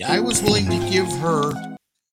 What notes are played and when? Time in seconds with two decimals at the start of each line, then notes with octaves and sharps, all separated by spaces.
0.08 A2 F3 A3 C4 F4 F#5
0.67 G#2 F3 A3 C4 F4 G#5
0.81 G5
0.97 G#5
1.26 E3 G#3 C4
1.56 F#5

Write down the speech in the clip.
I was willing to give her